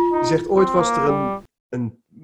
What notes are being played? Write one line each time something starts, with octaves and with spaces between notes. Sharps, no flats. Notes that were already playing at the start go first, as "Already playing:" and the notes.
Already playing: F4
D#4
C4
A#3
G3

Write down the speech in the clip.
Die zegt, ooit was er een, een,